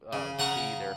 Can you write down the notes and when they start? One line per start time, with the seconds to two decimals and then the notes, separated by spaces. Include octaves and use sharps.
0.13 C#3
0.39 C#3 F#5 A#5 C#6